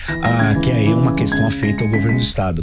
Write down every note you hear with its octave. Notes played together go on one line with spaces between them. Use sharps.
E3 A#6
G#3 A#6
C#3 G#6
E3
C#3
E3
C#3
G#3
C#3 G#6
C#3
G#3 A#6
G#3 C#7
C#3 B6
G#3 B6